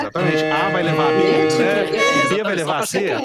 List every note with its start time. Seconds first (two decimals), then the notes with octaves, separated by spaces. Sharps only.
0.18 D#3
0.84 D#3
1.98 C#5